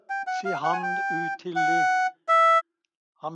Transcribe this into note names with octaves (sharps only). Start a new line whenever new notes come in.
G5
F#5
F5
F#5
G#5
G5
F#5
E5